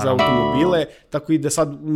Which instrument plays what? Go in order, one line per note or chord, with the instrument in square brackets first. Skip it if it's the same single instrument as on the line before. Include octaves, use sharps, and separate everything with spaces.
[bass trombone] D2 [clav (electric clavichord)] F#4 D5 [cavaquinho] E5 [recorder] B5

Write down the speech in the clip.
za automobile, tako i da sad